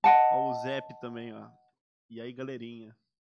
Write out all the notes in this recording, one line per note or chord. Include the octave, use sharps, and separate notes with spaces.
D#5 F#5 A5